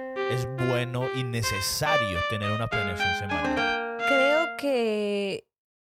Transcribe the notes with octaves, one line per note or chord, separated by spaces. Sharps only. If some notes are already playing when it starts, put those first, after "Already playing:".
Already playing: C4
G4
F4
G4
C5
D5
D5
D#5
G#3 F5
G5
D4 G#5
C4
A#3 G5
F5